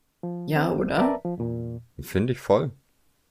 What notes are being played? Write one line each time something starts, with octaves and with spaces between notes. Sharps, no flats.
F3
C4
A#4 B4 D5 E5 A5 A#5
F3
E2 A#2